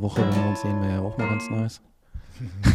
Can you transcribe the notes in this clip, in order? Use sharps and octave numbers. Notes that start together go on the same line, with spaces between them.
A1 F#3 E4 E5
F4 C#5 D5 A5
A#3 C6 F6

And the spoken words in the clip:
Woche, wenn wir uns sehen, wäre ja auch mal ganz nice.